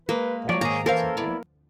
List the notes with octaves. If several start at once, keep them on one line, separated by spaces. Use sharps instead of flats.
G#3 A#3 B4
F3 F#3 C#5 D5
G#2 D#3 A#3 G#4 A#5
E3 C#4 A4 A#4 C5 F5 C6 E6
B3 E4 C#5 D5